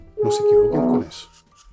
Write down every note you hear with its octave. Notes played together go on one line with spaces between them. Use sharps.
G#4
B1 E2